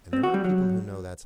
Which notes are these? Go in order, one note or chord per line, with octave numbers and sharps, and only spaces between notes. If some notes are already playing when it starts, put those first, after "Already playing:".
C4
F#4
G3
F#3